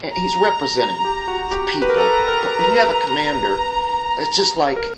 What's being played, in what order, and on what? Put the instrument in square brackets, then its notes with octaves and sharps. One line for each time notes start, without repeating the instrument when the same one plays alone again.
[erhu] A#5
[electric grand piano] G4
F#4
G4
B4
A#4
[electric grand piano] A4 [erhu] A#5
[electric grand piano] A#4
B4
A#4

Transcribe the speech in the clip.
and he's representing the people. But when you have a commander, it's just like